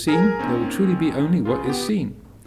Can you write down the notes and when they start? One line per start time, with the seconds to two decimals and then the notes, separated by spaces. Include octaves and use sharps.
0.07 G#4 A#4 G#5
0.39 D#3 A#3 C4 C#4
1.45 C#3 F4
1.66 B3 G4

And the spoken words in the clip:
seen, there will truly be only what is seen.